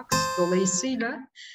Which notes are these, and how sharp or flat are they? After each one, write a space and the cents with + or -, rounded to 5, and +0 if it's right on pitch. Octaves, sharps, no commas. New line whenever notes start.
C5 +0 A5 +0 D#6 +0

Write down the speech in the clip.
aks. Dolayısıyla